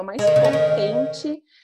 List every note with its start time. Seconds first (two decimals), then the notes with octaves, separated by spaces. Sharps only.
0.19 G#3
0.27 D#3
0.36 C#3
0.45 C#4
0.53 D#3